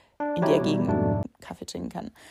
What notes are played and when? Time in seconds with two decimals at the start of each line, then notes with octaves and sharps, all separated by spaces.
0.20 D4
0.42 F#3 D#4 E4 G4 C#5
0.60 B2 G3
0.87 F2 G#2 B2 A3 D4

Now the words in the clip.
in der Gegend Kaffee trinken kann.